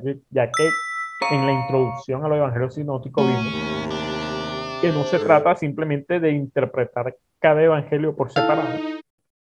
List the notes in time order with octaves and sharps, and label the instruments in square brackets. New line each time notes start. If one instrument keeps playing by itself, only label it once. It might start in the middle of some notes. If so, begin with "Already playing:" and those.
[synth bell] E6 B6
[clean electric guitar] C#5 F5 [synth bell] A#5
[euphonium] F#3 [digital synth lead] A3 [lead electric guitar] C#4
[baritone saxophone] D#2 [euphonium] C3
[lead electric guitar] D4
[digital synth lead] C5
[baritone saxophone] G#2 [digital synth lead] A4
[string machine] D#4 [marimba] E4 A4 A5 [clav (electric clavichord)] F5